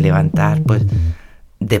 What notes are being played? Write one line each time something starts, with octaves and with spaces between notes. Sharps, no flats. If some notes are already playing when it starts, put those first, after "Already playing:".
Already playing: D#3
D#3
A#2
G2
G2
E2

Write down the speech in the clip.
levantar, pues de